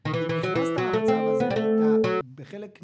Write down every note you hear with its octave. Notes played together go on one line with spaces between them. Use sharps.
D#3
E3
E3
F#3
E3
F#3
A3
C4
B3
G3
A3
F#3